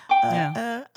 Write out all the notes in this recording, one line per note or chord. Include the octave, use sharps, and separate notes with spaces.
G5 D6